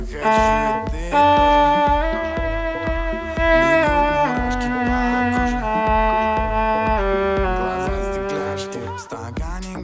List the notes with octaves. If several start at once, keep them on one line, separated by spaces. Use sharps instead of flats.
A3
D4
E4
E4
D4
B3
A3
A3
G3
F#3
G3